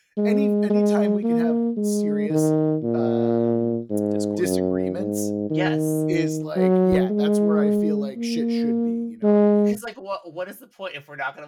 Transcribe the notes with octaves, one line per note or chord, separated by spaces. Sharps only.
G#3
G#3
A#3
G#3
D#3
A#2
G#2
F#2
G#2
D#3
F#3
G#3
A#3
G#3